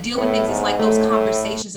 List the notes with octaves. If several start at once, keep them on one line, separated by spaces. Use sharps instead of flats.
A2 B3
G#2
A2 A3
A2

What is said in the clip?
deal with things. It's like those conversations.